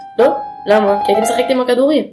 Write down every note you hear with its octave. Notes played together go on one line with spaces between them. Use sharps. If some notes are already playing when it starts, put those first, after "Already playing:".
Already playing: G5
G#5
G5
G#5
G#5
G5
E5
F5